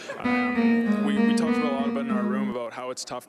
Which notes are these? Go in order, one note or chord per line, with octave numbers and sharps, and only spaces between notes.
B3
A#3
G#3
A#3
B3
A#3
G#3